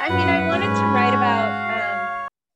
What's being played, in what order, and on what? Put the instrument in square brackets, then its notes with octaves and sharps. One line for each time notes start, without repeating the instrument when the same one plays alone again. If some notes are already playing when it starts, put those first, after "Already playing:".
Already playing: [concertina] F#5
[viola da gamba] F#2 [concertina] B4
[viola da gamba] G#2 [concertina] C#4
[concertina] F#4
F5
C#5